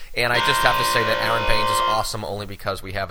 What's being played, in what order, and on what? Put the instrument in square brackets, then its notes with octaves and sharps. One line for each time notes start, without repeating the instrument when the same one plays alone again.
[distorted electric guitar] A#4 C5